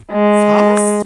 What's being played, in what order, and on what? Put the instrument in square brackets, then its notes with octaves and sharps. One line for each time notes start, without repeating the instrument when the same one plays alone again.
[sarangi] G#3